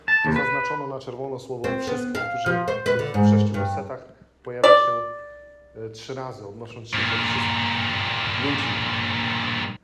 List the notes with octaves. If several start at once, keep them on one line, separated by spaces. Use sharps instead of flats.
A5
D#2
B4
C4
B3
F5
F3
C5
B4
D3
G#2
G2
D5
G2 A#2